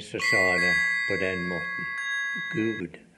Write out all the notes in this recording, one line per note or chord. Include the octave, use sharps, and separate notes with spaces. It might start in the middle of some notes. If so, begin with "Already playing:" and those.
C#6 B6 C7
G#6 B6
G#6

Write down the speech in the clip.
som sa det på den måten. Gud